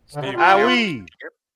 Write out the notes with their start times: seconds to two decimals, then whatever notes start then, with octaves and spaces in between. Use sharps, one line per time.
0.14 D3
0.20 C3
0.25 G3
0.31 B2
0.37 F4